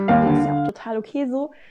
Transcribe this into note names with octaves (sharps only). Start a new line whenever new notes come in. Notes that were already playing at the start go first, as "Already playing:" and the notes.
Already playing: G3
D#2 F5
D3
D3